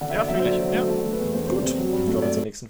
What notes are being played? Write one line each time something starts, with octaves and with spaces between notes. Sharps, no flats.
D3 F#5
E5
D3 D5
F#3 E5
C5
D3 D5
F#3
C5
A3
A3 A4
A3
B4
E2
A3 C5
C3 C5
D5
C3
F#3
G2
A3
D5